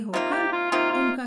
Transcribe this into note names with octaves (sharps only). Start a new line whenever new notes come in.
C3 D#3 A#3 F4
G4
F4
C3 D#3 A#3 F4
F4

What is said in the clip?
होकर उनका